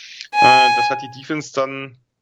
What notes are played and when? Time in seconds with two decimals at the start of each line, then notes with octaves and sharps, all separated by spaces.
0.35 G#5